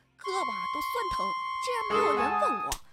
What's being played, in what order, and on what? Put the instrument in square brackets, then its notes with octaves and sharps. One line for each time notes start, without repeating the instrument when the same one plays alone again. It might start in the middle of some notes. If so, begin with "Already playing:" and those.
[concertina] C6 C#6
[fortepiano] G#3 A4 [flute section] D#6 E6
[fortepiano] F#5 G#5 A5 [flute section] D#6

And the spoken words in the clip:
胳膊都酸疼，竟然没有人问我。”